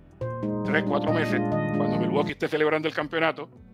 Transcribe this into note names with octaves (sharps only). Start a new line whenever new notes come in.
A#2 C5
G#3 D#4
G3
D4 F4
A#2 D#5
G#3 D4 F4
D#3 D#5
G#3 D4 F4
F3